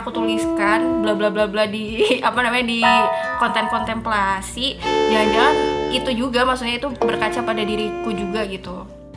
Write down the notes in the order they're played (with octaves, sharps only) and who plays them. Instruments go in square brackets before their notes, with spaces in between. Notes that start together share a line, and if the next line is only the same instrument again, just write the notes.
[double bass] E4
[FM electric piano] E5 F#5 A#5 B5 D#6 A6
[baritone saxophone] D2 [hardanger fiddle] A4
[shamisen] A#3 [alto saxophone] F4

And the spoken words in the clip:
aku tuliskan bla bla bla bla di apa namanya di konten kontemplasi jangan-jangan itu juga maksudnya itu berkaca pada diriku juga gitu.